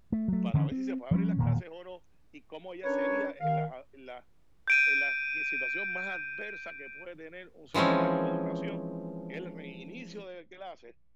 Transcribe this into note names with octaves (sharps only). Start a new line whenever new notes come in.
A3
F#3 A3
D3 E3 C4 C#4
C4
F3 G3 C#4
E1 A#2 D#3
C#4 D4 A#4 B4 C#5
D#3 F5
G6 D7 D#7
E3 F3 G#3 C4 C#4